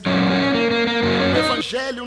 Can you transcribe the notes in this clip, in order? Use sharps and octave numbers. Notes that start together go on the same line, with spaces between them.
A#2 F#3 C#4
C#4
A#3
A#3
A#3
F#2 F#3 A#3
C#4
D#4